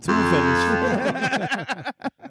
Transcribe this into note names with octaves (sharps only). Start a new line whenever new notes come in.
F2